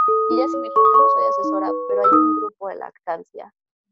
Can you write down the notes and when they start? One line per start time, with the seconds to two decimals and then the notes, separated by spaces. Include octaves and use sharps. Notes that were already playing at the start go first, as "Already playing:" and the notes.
Already playing: D#6
0.08 A4
0.30 E4
0.54 C#5
0.76 A4 C#6
0.85 D#6
0.94 C#5 C#6
1.21 C#5
1.44 D#4
1.67 B4
1.90 B4
2.04 E6
2.12 D#4 D#6